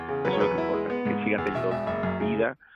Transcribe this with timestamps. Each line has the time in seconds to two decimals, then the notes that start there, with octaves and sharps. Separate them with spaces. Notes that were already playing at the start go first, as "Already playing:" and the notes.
Already playing: E2
0.08 C#3
0.25 F#3 B4
0.33 C#5
0.40 E2 B4
0.58 E4
0.73 G#3
0.90 B3
1.05 G#2
1.23 B3
1.38 E2
1.54 B2 E5
1.71 E1 E5
1.87 F#1 E5
2.03 F#2
2.20 C#3